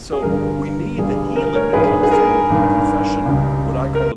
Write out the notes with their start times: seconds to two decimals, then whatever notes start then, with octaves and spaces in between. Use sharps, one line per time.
0.12 G#4
0.22 G1 G2 G3 A#4
0.97 G1 G2 G3 G#4
1.36 A#4
1.55 A#4 C#5
1.73 G#1 G2 D#3 G#4 B4
2.03 G#4
2.11 A#4
2.49 G#1 G2 D#3
3.26 C#2 C#3 G3
3.95 A#4